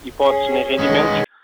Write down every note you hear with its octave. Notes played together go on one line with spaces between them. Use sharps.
C#4 G#4
D#3 G#3 B3 C#4